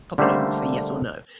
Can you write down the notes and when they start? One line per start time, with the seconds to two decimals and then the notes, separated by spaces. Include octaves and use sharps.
0.18 D3 G3 A3 A#3 C5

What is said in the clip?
probably not even going to say yes or no.